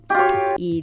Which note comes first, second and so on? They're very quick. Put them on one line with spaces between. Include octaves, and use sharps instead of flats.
G4 F4 C#5